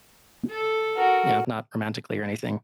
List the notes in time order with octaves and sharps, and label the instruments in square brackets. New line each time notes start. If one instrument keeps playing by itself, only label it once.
[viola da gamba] A4
[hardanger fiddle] F#4 A#4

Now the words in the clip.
you know, not romantically or anything.